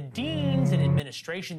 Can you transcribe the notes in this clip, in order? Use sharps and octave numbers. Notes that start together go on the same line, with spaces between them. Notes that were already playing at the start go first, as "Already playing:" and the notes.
F#2 C#3 F3